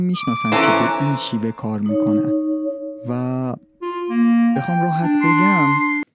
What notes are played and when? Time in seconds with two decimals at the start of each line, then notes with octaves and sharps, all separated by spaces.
0.16 D6
0.52 E3 C#4 A4 C5 A#5 C6
1.86 D#4 C#5
3.82 F4
4.10 A#3
4.56 G5
5.03 D4
5.22 C6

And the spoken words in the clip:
می‌شناسم که به این شیوه کار می‌کنن. و بخوام راحت بگم